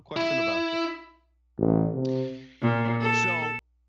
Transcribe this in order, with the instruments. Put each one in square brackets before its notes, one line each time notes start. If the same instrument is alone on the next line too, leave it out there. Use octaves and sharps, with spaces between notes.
[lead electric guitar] E4
[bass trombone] A1
C3
[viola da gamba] A#2
A4